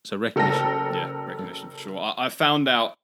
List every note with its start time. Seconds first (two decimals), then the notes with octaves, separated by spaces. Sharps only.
0.36 F#1 A4 A#4 G5 A#6